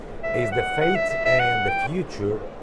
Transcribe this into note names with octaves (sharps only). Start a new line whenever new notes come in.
E5
F#5
F#5
E5
E5
E5
F#5
G5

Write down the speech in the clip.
is the fate and the future